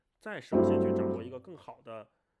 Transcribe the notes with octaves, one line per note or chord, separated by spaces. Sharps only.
G2 F#3 A3 C4 E4